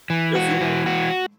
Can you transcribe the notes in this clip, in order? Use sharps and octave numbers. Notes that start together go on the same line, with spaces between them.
E3
F#4
E3
F#4